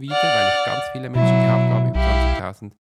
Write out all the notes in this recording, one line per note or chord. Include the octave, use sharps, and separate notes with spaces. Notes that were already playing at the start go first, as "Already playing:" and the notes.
D5 F#5 F6
B2 F#3 E4
B1 E4 G4 F5